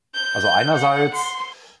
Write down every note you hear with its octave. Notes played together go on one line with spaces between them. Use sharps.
G6
F#5
C6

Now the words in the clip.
Also einerseits